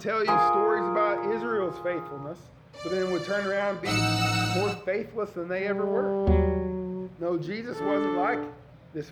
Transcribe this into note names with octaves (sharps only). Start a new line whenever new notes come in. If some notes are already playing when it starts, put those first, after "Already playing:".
F4 G#4 A#4
D5
A1 F3 D#4 F#5 E6
G3
D#2 F#3
D4 A4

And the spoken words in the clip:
tell you stories about Israel's faithfulness, but then would turn around and be more faithless than they ever were. No, Jesus wasn't like this